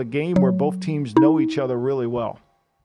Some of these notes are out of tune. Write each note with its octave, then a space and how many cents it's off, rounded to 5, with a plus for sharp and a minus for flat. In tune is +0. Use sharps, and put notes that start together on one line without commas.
F#3 +0
D#4 +40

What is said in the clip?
a game where both teams know each other really well.